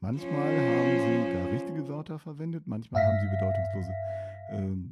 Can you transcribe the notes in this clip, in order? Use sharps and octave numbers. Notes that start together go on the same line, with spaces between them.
F3 C#4
G2 E5 F5 A#6 B6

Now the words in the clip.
Manchmal haben sie da richtige Wörter verwendet, manchmal haben sie bedeutungslose äh,